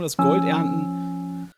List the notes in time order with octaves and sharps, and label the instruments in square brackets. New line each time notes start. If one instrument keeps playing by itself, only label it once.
[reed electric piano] F3 C#4 G#5 E6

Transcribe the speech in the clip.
das Gold ernten.